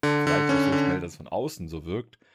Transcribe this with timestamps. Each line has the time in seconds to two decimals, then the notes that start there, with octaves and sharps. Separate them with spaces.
0.03 D3
0.27 D3
0.49 C#4
0.72 D3